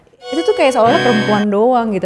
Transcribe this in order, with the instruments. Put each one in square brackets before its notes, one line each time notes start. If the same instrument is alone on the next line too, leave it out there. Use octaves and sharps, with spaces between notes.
[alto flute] B4 [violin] F#5 C#6
[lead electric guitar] C3 D4 [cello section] G#3 A3 F#4 [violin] G6 G#6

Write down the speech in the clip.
Itu tuh kayak seolah-olah perempuan doang gitu.